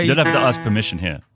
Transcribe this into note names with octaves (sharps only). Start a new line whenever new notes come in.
E3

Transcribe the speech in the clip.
You don't have to ask permission here.